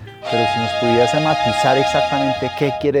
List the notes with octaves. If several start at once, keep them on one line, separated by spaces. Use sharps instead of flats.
D#5 F5 G#5